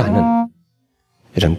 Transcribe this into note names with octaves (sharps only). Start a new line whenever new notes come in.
G#3
A#3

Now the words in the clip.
하는 이런